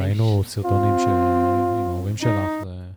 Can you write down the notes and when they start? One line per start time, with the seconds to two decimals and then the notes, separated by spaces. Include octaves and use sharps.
0.65 C4 F4
2.21 D#4